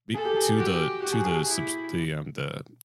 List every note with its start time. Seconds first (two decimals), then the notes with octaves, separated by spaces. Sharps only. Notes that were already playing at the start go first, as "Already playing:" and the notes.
0.14 G#4 A4
0.25 G4
0.36 G#4
0.47 G4
0.58 F#4 G4
1.02 F#4 G4
1.12 G#4
1.24 G#4
1.35 G#4
1.46 E4